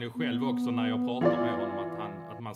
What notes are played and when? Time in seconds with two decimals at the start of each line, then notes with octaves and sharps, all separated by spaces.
0.15 B3
1.21 E3 F4 D5